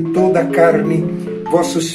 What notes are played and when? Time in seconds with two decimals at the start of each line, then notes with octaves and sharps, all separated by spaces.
0.05 E4
0.18 D#5
0.37 C#4
0.50 G#4
0.70 G#3
0.84 F4
1.02 F3
1.27 A4
1.46 A5
1.60 C#4